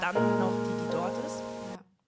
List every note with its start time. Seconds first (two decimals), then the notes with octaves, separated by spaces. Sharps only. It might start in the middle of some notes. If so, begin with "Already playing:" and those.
0.15 A#2 G#3 A#4
0.90 C5